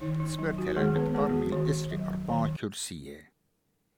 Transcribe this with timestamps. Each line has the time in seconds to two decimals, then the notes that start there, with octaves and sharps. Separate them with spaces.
0.01 D#3 D#4
0.20 D#4
0.39 F#3 D#4
0.58 F#4
0.76 D#3 G#3 G#4
0.96 B3 B4
1.14 G#3 B3 G#4
1.34 F#4
1.52 D#3 F#4
1.91 F#3
2.29 D#3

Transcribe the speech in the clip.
سبرتلا بتقرمي الإسري أربعة كرسية.